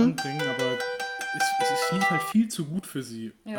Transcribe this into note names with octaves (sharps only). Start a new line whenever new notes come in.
G5
B4
B4
G5
G5
G5
G5
B4
E5
G4